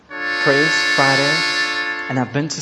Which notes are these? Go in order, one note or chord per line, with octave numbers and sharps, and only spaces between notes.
D4 F4 A4 C#5